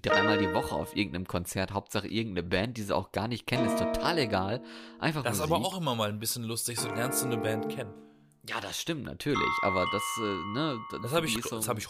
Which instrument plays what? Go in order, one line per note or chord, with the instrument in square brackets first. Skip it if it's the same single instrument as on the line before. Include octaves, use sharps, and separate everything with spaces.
[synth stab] D#4 A#4 A#5
[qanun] A#3 D#4 E4 D#5
[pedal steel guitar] D3 A3 F4 G4 A#4
[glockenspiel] A#5 C#6 D#6 E6 C7
D6 F#7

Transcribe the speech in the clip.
dreimal die Woche auf irgendeinem Konzert, Hauptsache irgendeine Band, die sie auch gar nicht kennen, ist total egal. Einfach Das ist aber auch immer mal ein bisschen lustig, so lernst du eine Band kennen. Ja, das stimmt natürlich, aber das, äh, ne, Das habe ich, so- das habe ich